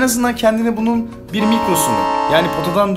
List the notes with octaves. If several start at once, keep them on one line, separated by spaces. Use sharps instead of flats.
C#4 D#4 A4 A5 A#5 C6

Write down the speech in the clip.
azından kendine bunun bir mikrosunu yani potadan